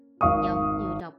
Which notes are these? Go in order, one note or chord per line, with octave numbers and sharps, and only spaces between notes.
G#1 F5 C#6 D#6